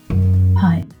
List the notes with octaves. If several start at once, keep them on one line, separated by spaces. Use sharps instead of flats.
F#2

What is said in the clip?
はい。